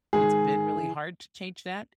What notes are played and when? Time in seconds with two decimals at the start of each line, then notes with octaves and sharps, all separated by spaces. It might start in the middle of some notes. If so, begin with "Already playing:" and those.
0.13 G#2 D#3 G#4
0.76 E3